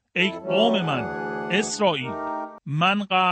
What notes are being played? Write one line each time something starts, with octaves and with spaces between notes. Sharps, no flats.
F2 E4 A4
E3 F#3 G3 A3 C#4
D2 E3 D4 G#4 F#5
A3 D#4 G4 A#4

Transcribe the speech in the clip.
ای قوم من اسرائیل من